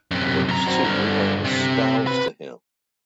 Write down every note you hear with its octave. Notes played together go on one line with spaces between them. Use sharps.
F#2 C3
F#2 A#5
C4 F#4
G2 D3
C3
B4